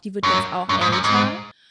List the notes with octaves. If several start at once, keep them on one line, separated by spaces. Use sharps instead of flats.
F#2
F#2
G#2
F#2
G#2